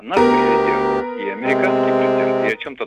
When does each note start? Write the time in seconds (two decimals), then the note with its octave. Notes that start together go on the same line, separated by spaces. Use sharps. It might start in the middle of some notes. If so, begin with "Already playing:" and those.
0.16 D2 B3 G4 A#4 A#5
1.44 C3 G#3 C4